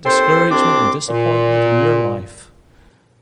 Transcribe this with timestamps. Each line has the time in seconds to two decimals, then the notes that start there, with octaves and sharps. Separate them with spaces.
0.05 D#2 C4 A4 C5 C6
0.50 C2 F2 C4 D4 C6 D6
1.09 A#2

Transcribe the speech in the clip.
discouragement and disappointment in your life,